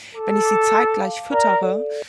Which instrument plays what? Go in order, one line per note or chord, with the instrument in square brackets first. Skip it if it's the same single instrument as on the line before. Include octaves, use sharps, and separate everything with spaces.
[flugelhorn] A4 [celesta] D6
[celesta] D6
A5
F5
[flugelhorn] A#4 [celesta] D5
[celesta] A4